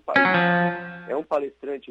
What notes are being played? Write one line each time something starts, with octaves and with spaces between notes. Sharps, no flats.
C#4
F#3
F3